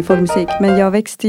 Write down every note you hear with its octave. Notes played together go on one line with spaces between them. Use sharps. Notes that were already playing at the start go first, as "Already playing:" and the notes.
Already playing: F2
G4 C5
A#4 D#5
D#5 G5
C5 F5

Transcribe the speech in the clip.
i folkmusik. Men jag växte